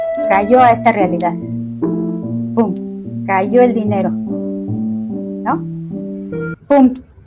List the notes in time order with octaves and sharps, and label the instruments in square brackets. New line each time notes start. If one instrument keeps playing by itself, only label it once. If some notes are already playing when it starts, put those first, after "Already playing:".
Already playing: [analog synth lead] E5
[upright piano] A3 D4
A#2
F3 A3 E4
A#2
F3 A3 E4
A#2
G3 C4
A#2
G3 C4
A2
G3 D4
A2
G3 D4
E3
G3 D4
[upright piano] E3 [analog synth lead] A#4